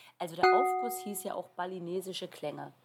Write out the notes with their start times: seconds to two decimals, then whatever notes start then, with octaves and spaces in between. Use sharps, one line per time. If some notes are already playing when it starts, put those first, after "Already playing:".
0.43 F#4 F#5 D#6 C7